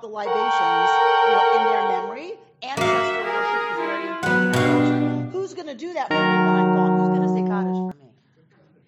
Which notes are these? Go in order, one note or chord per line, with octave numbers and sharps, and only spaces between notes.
A4 A#4 C#5 F#5 G5
A#3 F#4 E5 F5
G#4 A#4
E4 F4
F#3 B3 F#5
B2 G3 D4 F5
D#3 F#3 A#4 A#5